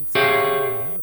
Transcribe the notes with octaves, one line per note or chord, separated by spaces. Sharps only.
G4 G#4 C#5 E5 F5